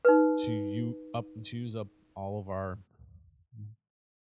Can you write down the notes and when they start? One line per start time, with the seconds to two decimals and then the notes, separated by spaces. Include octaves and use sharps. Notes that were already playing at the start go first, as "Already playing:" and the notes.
0.05 D#4 B4